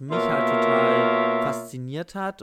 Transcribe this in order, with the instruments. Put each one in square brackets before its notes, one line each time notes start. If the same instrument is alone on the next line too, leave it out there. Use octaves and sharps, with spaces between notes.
[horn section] B2 A#3 F4 A#4 C#5 E5